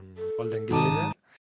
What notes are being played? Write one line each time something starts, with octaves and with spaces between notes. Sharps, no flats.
A4
G#1 G#2 D#4 A5 D6 D#6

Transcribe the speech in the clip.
Golden Glider